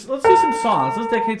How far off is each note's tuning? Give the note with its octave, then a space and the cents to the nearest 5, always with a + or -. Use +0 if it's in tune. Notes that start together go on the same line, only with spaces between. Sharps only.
A#4 -45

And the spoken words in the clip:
Let's do some songs. Let's dedicate